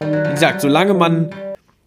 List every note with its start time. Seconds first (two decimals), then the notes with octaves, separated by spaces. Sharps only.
0.01 D#3 G3
0.13 F#3
0.25 F3
0.36 F#3
0.49 G3
0.95 F3
1.31 G3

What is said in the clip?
wie gesagt, solange man